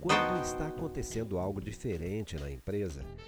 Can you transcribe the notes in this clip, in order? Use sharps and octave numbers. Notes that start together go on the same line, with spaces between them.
B3 D#4 F#4 C5 G5 A5